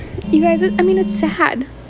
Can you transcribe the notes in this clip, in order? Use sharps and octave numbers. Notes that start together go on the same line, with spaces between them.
F#3 G#3